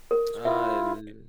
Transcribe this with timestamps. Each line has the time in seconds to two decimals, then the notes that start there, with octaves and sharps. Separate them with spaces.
0.11 A#4
0.45 E4 F4 E5